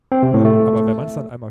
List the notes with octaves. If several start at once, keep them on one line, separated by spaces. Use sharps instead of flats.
C4
C3
A2
A3